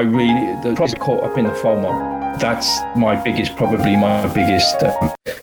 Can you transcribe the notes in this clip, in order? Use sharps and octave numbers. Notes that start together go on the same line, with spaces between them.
D#2 C#3 A#5
G#5
G#5
A#4
G#4
A#4
C5
D#5
C#2 C#3 A#5
G#5
G5
G5
A#5
G#5
F5
F2 D#3 G5
F5
G#5
G5
F5
F5
D#5
C#5
G#5
A#5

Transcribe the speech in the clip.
really the, probably caught up in the FOMO. That's my biggest, probably my biggest um,